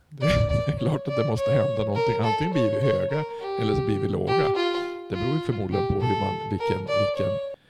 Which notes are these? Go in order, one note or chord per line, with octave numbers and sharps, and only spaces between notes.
D5
D5
C#5
D5
C#5
A#4
A4
C#5
C#5
A#4
G4
G4
F4
F4
G4
A4
A#4
D5
C#5